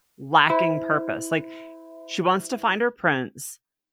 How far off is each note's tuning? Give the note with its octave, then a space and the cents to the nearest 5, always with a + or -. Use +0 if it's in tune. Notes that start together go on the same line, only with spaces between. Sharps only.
E4 -10 C5 -40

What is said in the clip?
lacking purpose. Like she wants to find her prince